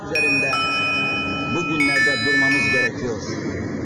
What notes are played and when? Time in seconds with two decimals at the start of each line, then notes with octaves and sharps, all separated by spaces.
0.15 D#7
0.53 E6
1.80 C#7
1.96 A6
2.51 D#7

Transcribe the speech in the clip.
üzerinde bugünlerde durmamız gerekiyor.